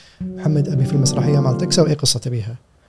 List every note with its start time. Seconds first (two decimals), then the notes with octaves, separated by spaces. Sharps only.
0.21 F#3
0.53 C#3 F#3 D#4
0.75 D3 G4
0.91 F#3 B3 D4
1.15 D3 A3 A#3 F4 G4